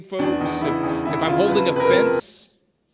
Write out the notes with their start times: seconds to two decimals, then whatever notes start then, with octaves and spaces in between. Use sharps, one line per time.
0.19 E2 D4
0.40 E2 D#4
0.61 C#3 E4
0.83 E2 D#4
1.05 E2 E4
1.26 C#3 F4
1.48 F2 B4
1.69 C3
1.76 B4
1.80 A#4
1.91 F2